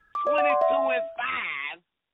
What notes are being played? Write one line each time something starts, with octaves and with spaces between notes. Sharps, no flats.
D6
D5
F#5
C6
E5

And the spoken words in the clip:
22 and five